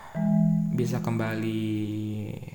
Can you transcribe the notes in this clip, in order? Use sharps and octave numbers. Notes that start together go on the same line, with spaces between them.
E3 G#3